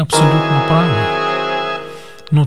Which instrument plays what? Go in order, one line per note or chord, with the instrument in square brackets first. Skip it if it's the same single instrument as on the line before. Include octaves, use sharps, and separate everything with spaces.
[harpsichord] D#3 E3 [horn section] F#3 C4 G#4 [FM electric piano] A#4 [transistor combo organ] E5 G#5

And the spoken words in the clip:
абсолютно правою. Ну,